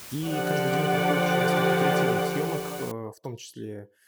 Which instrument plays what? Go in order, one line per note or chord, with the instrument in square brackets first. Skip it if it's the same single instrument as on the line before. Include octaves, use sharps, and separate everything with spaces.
[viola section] D3 F3 G4 D5 F#5